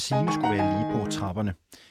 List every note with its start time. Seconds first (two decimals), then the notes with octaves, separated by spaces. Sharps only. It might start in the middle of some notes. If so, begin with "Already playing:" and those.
0.11 G#3 D#5 G#5
0.27 D#3 G#5 C#6
0.43 D#3 F#5 A#5
0.58 D#3 D#5 G#5
0.74 D#3
0.89 G#3
1.05 D#3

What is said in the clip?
sigende skulle være lige på trapperne.